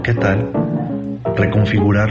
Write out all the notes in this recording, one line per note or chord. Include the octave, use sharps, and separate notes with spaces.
F#3 C#4 G#4 B4
D3 E3 F3 A3 A#3 D4
G#3 C#4
D2 A2 F3 G4 A#4 E5
A3 G4 G#4